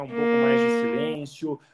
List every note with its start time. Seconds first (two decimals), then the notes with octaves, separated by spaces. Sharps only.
0.13 A#3